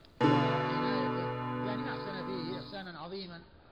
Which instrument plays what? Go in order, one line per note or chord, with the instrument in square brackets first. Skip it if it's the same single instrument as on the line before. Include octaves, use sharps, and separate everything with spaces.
[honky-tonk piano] B2 D3